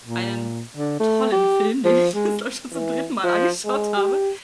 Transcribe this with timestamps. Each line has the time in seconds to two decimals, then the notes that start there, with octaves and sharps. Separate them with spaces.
0.04 A#2
0.77 D3
1.00 A3
1.32 G4
1.85 F3
2.15 G#3
2.72 E3
3.23 F3
3.65 G#3
3.96 G4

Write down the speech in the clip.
einen tollen Film, den ich jetzt glaube schon zum dritten Mal angeschaut habe.